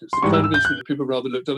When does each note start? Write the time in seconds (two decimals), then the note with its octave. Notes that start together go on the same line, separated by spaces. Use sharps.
0.13 C6
0.22 G#2 E3 G3 C#6
0.34 E6
0.44 E6
0.54 G6
0.65 F#6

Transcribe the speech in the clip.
It's the kind of instrument that people rather looked on.